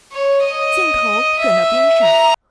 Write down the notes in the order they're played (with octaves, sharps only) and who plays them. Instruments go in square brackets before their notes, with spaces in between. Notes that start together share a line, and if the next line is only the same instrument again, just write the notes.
[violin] C#5
D#5
E5
A#5